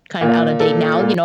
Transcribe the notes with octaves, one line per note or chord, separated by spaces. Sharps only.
A#2
A4
A#2